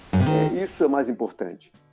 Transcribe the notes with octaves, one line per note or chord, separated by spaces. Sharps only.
F#2
C3
D#3